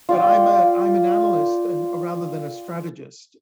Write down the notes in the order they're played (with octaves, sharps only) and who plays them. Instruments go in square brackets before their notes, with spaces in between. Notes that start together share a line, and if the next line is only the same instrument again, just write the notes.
[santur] F4 D5 G5